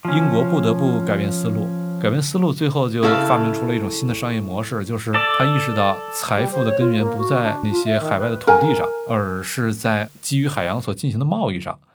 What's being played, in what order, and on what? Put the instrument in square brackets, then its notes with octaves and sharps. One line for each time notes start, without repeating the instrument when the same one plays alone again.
[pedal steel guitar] F3 C#4
[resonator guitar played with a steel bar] C#3 E4 A4 F5
[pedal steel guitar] A4 D5
[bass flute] G3
C5
C#5
F4
A#3
F#4
D4
F4
E5
D#3
B4
[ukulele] A#4 G#5